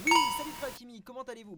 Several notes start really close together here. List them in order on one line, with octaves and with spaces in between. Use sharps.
C#7 A#5 B5